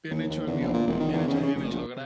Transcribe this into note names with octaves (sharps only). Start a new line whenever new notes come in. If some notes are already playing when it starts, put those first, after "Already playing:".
D#2
D#2
E2
A#1
A#2
E1
D#3
E2
C#3
C#3
F1
A#1